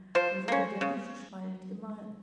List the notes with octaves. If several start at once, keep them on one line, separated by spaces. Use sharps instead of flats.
F3 C5
A#3 C#4
C#3